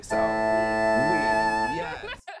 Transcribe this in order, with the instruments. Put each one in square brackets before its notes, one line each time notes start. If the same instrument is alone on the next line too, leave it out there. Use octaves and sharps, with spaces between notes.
[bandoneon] A2 [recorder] E5 [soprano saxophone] A5